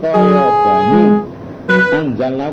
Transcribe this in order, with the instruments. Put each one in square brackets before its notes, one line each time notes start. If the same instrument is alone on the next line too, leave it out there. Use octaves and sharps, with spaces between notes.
[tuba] F#3 [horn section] G#4
[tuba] G#3
[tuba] F#3 [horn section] B4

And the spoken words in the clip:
kaya banyu. Anjalna